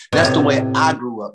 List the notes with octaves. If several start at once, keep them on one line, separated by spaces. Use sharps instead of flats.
B2
A2
C3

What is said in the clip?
That's the way I grew up.